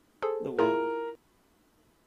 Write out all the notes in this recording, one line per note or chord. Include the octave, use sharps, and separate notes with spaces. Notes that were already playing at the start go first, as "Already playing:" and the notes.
G#4 A4 C5
E4 F4 G#4 A#4